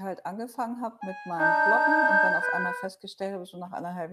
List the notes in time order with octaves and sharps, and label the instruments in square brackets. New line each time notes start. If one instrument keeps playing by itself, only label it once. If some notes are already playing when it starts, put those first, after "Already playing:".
[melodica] G#5
[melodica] D4 D#4 [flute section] G6
[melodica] B4